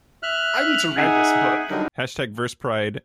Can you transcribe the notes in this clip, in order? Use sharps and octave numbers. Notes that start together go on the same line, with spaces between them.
E5 F6 F#6
D#4 G#4 E5 F#5 G#5
D3 F#3 G3 D4 D#4 A#4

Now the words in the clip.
I need to read I- this book. hashtag verse pride.